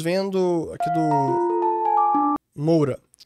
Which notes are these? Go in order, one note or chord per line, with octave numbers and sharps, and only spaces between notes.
F5
A#5
F4
A4
A5
G#5
D6
D4